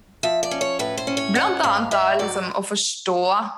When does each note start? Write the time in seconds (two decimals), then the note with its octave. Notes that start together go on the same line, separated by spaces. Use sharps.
0.23 F3 E5
0.43 D5
0.51 C#4
0.61 C#5
0.79 A2 B4
0.97 C5
1.07 C#4
1.17 C#5
1.35 G#2 F#5
1.63 G#2 F5
1.91 G#2 E5
2.19 F#3 D5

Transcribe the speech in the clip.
Blant annet da liksom å forstå